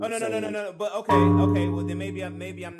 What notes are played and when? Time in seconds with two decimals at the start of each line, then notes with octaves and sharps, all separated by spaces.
1.09 G2 F3 D4 G#4 C#6